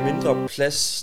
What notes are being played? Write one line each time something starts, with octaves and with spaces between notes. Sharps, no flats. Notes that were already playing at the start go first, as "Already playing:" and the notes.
Already playing: C3 G3 C4 G4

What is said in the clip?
mindre plads